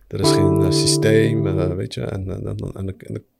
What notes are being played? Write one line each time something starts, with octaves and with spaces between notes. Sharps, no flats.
D3 E4 G4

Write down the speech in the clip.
Er is geen eh, systeem, eh, weet je, en, en, en, en, en dan